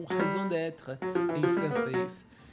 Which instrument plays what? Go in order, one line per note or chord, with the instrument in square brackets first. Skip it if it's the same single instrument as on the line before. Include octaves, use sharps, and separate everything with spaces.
[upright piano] F#3
G3
F#3
F3
E3
F3
G3
B3
A#3
F#3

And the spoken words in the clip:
um raison d'être em francês.